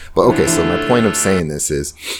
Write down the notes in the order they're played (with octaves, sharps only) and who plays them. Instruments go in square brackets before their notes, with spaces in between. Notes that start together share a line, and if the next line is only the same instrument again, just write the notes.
[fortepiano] F3
[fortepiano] D3 E3 [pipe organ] A3 D4 F4 A4 C#5
[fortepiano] D3 E3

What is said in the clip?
But okay, so my point of saying this is,